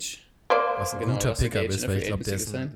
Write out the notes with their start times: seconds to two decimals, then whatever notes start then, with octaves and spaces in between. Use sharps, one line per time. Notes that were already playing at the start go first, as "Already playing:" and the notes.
0.50 A#3 C5 D5